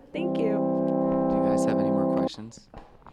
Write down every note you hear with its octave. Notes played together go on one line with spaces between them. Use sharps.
E3 G3 C4